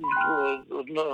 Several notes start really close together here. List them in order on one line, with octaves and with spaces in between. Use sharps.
B5 C6 F#6 G5 F6